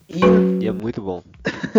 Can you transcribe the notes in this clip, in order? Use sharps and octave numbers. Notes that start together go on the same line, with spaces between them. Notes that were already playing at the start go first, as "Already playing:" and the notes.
F#3 C#4 F#4 B4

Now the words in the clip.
E E é muito bom.